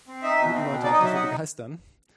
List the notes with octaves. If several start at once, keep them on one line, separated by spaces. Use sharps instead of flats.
C4
D#4 E5
B2
C4
B2
D#4 D5
D#5
F#3
E5
D#4 F#5